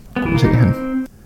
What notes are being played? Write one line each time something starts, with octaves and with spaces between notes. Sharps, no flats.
B3
E3
A#3
D#4
C4